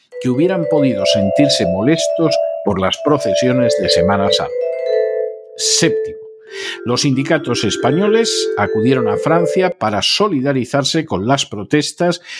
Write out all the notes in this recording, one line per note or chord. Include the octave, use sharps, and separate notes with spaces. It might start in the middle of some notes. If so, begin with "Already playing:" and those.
B4
C5
D5
B4
C5
D5
E5
E5
F5
E5
E5
D5
E5
F5
E5
D5
D5
C5
A4
B4
C5
B4
B4
C5
E5
C5
B4
A4
B4
A4
A4
G4
F4
D4
E4
F4
G4
F4
G4
A4
F4
G4
F4
G4
A4
B4
C5
C5
D5
C5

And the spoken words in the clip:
que hubieran podido sentirse molestos por las procesiones de Semana Santa. Séptimo. Los sindicatos españoles acudieron a Francia para solidarizarse con las protestas